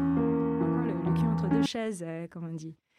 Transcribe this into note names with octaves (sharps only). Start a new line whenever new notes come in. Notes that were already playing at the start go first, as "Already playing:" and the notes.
Already playing: E2 C#4
A#3
E3
E2
C#4